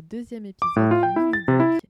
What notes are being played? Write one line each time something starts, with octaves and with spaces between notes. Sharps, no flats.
D6
A2
F4
G5
E4
A6
C3
E4